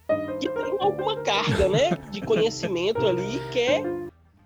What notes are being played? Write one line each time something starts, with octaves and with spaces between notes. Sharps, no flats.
G2 D#3 D#5
C5
C5
A#4
C5
D2 D3 D5
C5
A#4
A#4
D2 D3 A4
C2 C3 D#3
C2 C3 D#3 A#4
G2 D3 C5
F4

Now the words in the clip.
que têm alguma carga, né, de conhecimento ali e quer,